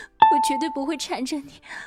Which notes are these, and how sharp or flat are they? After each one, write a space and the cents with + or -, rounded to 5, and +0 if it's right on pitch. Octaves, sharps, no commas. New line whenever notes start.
A5 +5